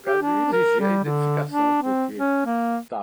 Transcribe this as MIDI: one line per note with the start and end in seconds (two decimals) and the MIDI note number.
0.06 0.19 67
0.22 0.51 62
0.53 0.80 70
0.80 1.01 55
1.04 1.45 50
1.50 1.81 62
1.82 2.06 60
2.19 2.43 61
2.46 2.78 58